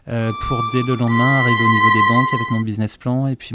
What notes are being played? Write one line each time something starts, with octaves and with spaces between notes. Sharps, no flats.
D6
C6 B6